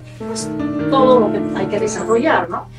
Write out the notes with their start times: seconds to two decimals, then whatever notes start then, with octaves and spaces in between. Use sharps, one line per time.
0.20 A3
0.40 D#3
0.59 D4
0.79 D#3
0.99 A3
1.18 F4
1.37 D4
1.56 D3
1.76 A3
1.95 F4
2.15 C4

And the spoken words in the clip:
pues todo lo que hay que desarrollar, ¿no?